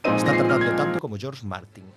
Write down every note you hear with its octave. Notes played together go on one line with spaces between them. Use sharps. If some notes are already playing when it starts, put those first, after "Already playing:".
A#2 F3 G#3 C4 D#4 D#7
A#6
C7
F6
G#6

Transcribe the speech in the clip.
Está tardando tanto como George Martin.